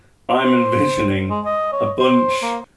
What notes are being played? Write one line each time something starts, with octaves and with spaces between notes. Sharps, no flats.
C5
G#3
D#5
C#5
C5
A#3